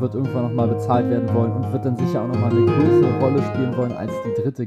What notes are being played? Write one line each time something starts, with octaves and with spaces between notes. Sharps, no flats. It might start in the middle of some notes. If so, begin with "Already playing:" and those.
Already playing: G#2
D#3 A#4
G#2
C4
G#2
G#2
F3
G#2 G#4
F4
D#3 G#4
G#4
F4
G#2 G#4
G#4
G#3 G#4
A#4
G#3 C5
F5
D#5
G#3 C5
A#4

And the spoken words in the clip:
wird irgendwann nochmal bezahlt werden wollen und wird dann sicher auch nochmal eine größere Rolle spielen wollen als die dritte